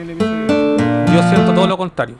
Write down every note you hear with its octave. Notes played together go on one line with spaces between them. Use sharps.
A3
D4
A#2
F3
A3